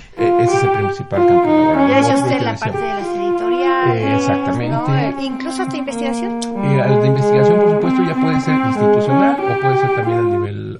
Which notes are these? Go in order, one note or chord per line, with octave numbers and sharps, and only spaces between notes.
F4
G4
F4
D#4
C#4
G4
F4
C#4
D#4
C#4
C4
A#3
G3
G#3
G#3
C4
C4
C4
G#3
C#4
G4
F4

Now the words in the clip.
eh, ese es el principal campo laboral. Ya decía usted la parte de las editoriales. exactamente. Incluso hasta investigación. Eh, de investigación, por supuesto, ya puede ser institucional o puede ser también a nivel